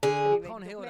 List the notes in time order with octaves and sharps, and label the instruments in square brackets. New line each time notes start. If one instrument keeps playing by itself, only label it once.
[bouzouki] D3 G#4